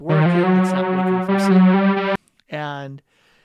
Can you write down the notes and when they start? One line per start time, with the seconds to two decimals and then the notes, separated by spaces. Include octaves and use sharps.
0.09 D#3
0.26 F3
0.43 F#3
1.28 G3
1.51 F#3
1.74 G3
1.96 G3